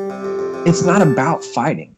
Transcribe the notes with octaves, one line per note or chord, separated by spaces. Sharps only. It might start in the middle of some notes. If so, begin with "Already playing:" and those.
Already playing: G3
C3
F2
F2
C3
E2
C3
A5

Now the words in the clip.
it's not about fighting.